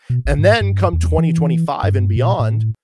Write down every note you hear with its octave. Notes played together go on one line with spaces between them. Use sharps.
B2
A1
G#2
G2
E2
E3
G2
A#2
A2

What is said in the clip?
And then come 2025 and beyond,